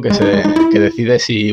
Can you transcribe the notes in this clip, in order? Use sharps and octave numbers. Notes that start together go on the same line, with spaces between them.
G#3
D#4
G#3
D#4
E4